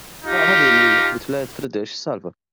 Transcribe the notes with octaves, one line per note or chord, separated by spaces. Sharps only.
D#4 F4 G4